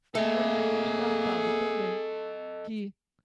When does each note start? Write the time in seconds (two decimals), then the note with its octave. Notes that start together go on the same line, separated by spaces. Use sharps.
0.15 A3 A#3 G#4 A4 D#5